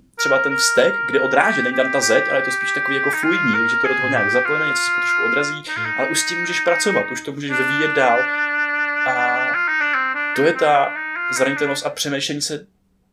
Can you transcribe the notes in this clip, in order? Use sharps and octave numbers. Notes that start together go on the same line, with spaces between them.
A#4
A#4
A#4
A#4
G4
G4
G4
D#4
F4
A#4
G#4
G4
F4
D#4
F4
D#4
D4
F4
D#4
D4
C4
D4
D#4
C4
D4
D#4
F4
D#4
D4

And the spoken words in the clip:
třeba ten vztek, kde odrážet, není tam ta zeď, ale je to spíš takový jako fluidní, takže to do toho nějak zaplyne, něco se trošku odrazí, ale už s tím můžeš pracovat, už to můžeš vyvíjet dál. A to je ta zranitelnost a přemýšlení se,